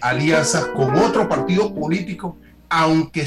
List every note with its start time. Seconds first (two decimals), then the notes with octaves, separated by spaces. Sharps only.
0.12 D#4 F#4
0.33 A#3 B4
0.47 A#4
0.54 D#4 F#4
0.61 B4
0.74 A3 G4
0.88 G#4
0.95 C#4 E4 G4 A4
1.06 A#4
1.15 A3 B4
1.36 C#4 E4 G4
1.56 G3
1.77 A#3 D4